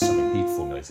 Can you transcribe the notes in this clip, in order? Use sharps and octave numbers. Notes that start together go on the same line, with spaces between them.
F4